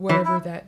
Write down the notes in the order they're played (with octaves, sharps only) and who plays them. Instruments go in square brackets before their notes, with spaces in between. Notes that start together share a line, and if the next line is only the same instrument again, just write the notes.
[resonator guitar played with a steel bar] E3 [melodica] E4
[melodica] E4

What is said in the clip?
whatever that,